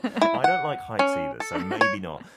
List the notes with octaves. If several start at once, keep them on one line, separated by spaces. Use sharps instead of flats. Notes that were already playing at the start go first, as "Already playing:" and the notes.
E4
F#5
C#4
A4
C#5